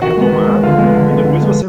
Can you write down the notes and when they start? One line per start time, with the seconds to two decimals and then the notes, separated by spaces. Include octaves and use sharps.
0.02 D#3 F#4 F#5
0.17 G#3 B3
0.32 D#3
0.48 G#3 B3
0.63 D3 F4 F5
0.78 G#3 B3
0.94 D3
1.10 G#3 B3
1.25 D3
1.41 G#3 B3